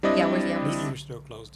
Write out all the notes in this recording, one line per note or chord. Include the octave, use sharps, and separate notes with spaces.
G3 C4 D4 E4 D5 D#5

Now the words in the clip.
yeah, we're yeah. we're Luling, s- we're still closed.